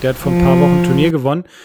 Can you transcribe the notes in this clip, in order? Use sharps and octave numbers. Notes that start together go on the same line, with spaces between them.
F3